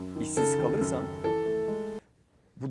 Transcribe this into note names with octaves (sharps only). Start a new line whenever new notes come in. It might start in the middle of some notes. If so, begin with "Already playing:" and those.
Already playing: F#2
D#3
C#3 A4
D#2
F#2
F#2
E3 A4
A3
G#3